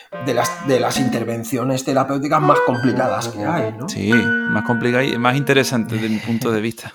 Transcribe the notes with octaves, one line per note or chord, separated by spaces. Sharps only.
F3 D5
C6 G6 B6
A3 B3 C#5 F#5 A#6
F#4
B4
G6
B2
C5
A#2
G#2
A3
A#3 F#6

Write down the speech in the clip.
de, las, de las intervenciones terapéuticas más complicadas que hay, ¿no? Sí, más complicada y más interesante desde mi punto de vista.